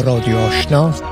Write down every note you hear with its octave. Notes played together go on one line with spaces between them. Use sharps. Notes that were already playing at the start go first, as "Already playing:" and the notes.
F#4